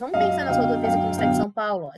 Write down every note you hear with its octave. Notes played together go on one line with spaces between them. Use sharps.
F#2 D#5 F5
D3 F#3 B3 F5 G5
F#2 F5 G5
D3 F#3 B3 F5 G5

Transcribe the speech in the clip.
Vamos pensar nas rodovias aqui no estado de São Paulo.